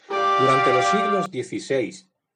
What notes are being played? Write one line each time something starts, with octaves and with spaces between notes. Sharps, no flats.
G4 D5 F5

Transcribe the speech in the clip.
Durante los siglos XVI,